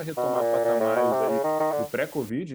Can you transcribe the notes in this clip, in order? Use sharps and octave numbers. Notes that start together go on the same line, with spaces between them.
B2
B2
A#2
A#2
A2
B2
C3
C#3
D#3
D#3
D3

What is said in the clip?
a retomar patamares aí do pré-Covid,